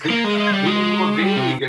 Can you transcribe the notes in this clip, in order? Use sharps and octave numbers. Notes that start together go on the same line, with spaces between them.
A#3
G#3
G#3
G3
G#3
G3
C3